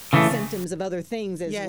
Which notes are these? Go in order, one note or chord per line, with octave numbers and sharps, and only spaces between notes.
C#3 E3 A3